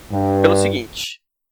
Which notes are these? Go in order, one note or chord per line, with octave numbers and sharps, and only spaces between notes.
G2